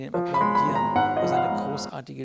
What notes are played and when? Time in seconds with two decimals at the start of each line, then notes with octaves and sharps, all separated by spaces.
0.14 F3
0.34 B5
0.41 G#3
0.55 B5
0.68 G#1
0.75 A#5
0.95 G#2 F#5
1.17 D#5
1.22 F3
1.32 F#5
1.37 F5
1.51 G#3